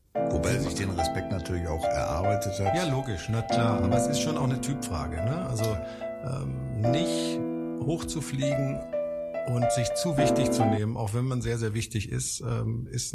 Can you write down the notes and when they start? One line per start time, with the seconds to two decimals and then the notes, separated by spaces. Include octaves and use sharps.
0.15 C3 E3 A3 D5 F5
0.98 E5 G5
1.83 D5 F5
2.24 D5 F5
2.66 E5 G5
3.50 A2 F3 B3 D5 F5
3.91 D5 F5
5.17 E5
5.59 E5
6.01 E5
6.84 E3 B3 E4 D5 F5
8.42 D5
8.51 E5
8.93 D5
9.34 E5
9.62 D5 F5
9.90 D5
10.18 B2 A3 C4 E4 D5 F5
10.60 E5 G5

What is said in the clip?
Wobei er sich den Respekt natürlich auch erarbeitet hat. Ja, logisch, na klar. Mhm. Aber es ist schon auch eine Typfrage. Ne? Also ja. ähm, nicht hochzufliegen und sich zu wichtig zu nehmen, auch wenn man sehr, sehr wichtig ist, ähm, ist